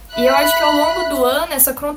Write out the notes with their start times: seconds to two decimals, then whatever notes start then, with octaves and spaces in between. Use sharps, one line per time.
0.14 E5 B5 F#6